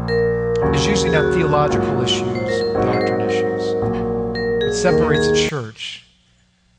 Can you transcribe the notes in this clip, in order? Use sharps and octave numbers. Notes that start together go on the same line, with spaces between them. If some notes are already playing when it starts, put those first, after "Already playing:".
Already playing: A#1 A#2 F3 A#3
A#4
D#2 C#3 F#3
G#4
F#4
G#2 F#3 A#3 F4
C5
A#4
A#4
G#2 F#3 C4 D#4 F#4 G#4
C5
A#4
A#4
A#1 A#2 F#3
A#4
G#4
D#2 D#3 A#3 A#4
G#4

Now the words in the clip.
is usually not theological issues and doctrine issues. What separates a church